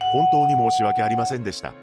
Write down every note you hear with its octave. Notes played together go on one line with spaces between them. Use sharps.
F#5